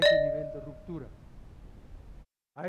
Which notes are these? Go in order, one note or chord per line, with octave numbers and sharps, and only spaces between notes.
D5 D#5